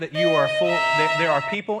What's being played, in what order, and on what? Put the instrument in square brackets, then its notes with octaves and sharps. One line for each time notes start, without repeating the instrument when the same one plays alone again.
[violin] D#5
E5 A#5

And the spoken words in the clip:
that you are full, there are people